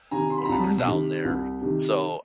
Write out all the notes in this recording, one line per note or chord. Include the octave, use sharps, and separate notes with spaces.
C3 D#3 G#5 A#5
C6
B5
A#5
C2 A5 B5
C3 D#3
C2
C3 D#3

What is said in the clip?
when we were Mhm. down there. So